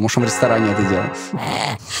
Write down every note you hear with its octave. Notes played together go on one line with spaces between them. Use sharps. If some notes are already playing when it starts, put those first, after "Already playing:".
F#2 F#4 G#4 C5 A#5 E6